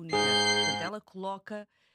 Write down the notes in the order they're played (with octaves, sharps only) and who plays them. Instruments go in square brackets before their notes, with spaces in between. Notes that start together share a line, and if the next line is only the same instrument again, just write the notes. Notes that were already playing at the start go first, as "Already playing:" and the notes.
[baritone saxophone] G#2 [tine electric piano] G#4 [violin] G6 C7